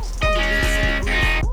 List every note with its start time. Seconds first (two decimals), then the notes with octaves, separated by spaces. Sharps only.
0.22 D#5
0.36 G#3 C#4
1.07 F2 D#4